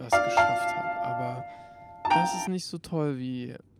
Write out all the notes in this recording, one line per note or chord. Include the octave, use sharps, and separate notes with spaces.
D5 F5
F5 A5
A5
G5 A#5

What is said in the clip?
was geschafft habe. Aber das ist nicht so toll wie